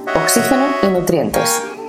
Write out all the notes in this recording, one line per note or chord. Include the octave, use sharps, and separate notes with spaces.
F#4 C#5 D#5 E5 F#5
A#3 A#4 F5 G5 G#5 C#6